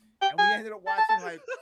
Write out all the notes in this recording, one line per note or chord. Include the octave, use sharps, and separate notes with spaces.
G5
G#5
A5
A5
A5